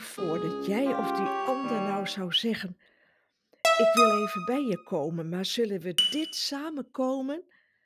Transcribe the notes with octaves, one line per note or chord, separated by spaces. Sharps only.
E1 G#4
C#2
F4 G4
C#5
D#2 G3
E5
D#6
F#7